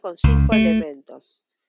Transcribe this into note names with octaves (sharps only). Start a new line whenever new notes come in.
C#2
A3